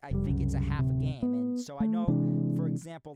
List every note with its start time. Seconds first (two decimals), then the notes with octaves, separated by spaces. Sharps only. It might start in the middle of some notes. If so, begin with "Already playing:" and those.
0.11 F1 G3
0.26 C2 F#2 C#3
0.79 D1 C3
1.23 B3
1.80 A3
2.08 C3 E3 G#3 D4